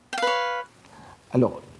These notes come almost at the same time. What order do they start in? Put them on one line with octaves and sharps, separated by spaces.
G5 F5 B4 C#5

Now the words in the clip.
alors